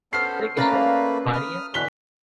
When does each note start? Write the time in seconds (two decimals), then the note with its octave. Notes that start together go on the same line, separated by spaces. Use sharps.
0.13 B3 C#4 A4 C5 F6 C7
0.57 A3 A#3 C#4 B4 D5 F5 A#5
1.34 B5 D#6 F6
1.74 B2 D3 E3 C#5 F#6 B6 G7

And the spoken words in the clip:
Hay que ser paria